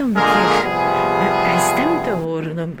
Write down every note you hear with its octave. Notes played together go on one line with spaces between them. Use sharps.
A#2 D3 G#3 G#4 A#4 F5
C3 F3 G3 B3 G#4